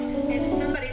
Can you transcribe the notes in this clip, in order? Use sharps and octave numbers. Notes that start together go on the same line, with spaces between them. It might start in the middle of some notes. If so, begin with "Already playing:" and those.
Already playing: B3 D4
C#4
D4
E4
D4 F#4